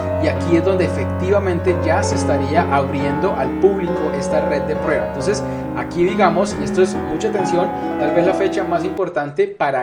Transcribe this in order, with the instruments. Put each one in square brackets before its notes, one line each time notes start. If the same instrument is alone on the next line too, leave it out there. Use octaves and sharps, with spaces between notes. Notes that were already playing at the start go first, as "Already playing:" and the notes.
Already playing: [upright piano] F#1 F#2 D#5 E5
C#3 C#5
F#1
F#1
C#5
F#2 C5
A4
C#3 G#4
F#3 A4
D#2 A4
D#3 A4
F#3 C5
C#5
C5
D#2 C5
C2 C#5
D#5
C#5
C3 C5
D#3
G#3
E1
E2
F#5
C#3 G#5
E3 F#5
E5
D#5
E5
E2
D#3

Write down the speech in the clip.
Y aquí es donde efectivamente ya se estaría abriendo al público esta red de prueba. Entonces, aquí digamos, y esto es mucha atención, tal vez la fecha más importante para